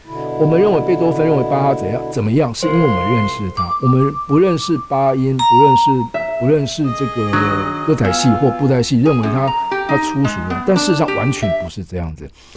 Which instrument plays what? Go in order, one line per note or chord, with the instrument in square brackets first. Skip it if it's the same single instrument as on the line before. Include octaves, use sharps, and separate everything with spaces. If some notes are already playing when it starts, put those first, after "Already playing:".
[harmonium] B2 D3 E4
[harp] C2 F4 G#4 [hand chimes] C5 [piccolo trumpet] C6
[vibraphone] D6
A#5
[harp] E5
[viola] G#4 D#5
[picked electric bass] D#3 D4 [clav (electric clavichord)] F#3
[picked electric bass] B3 [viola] F4 [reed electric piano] F5 G#5 E6
[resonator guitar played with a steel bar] G#4
F#2
A#5
G4
D#4
G#3
B3
D4
G4
E5